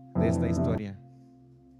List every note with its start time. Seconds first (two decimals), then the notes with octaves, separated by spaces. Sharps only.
0.15 F2 C3 E3 A3 D4
0.57 C3 E3 A3 D4